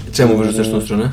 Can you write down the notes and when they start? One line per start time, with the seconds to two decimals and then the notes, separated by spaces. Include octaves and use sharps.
0.21 A2
0.52 A2